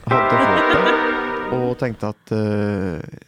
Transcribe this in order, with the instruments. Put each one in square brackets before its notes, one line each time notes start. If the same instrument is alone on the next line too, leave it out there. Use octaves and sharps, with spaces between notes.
[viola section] B3 D#4 A#4 [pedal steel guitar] G4 C5 E5